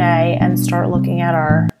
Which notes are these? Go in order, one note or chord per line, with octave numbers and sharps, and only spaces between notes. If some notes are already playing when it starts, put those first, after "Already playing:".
Already playing: B2 A3 D4
B2 G3 B3 D4
C3 G3 C4
A2 E3 A3 D4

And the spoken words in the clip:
A and start looking at our